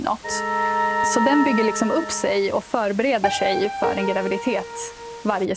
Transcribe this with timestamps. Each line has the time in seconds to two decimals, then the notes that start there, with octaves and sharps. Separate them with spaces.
0.25 G#3 A4 A#5
3.24 G5
3.84 A#4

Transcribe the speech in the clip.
något. Så den bygger liksom upp sig och förbereder sig för en graviditet varje